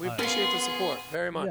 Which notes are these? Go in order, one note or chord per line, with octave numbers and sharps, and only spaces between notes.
B3 C#4 F4 G#4 A#4 F#5 C6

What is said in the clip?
We uh, appreciate the support very much.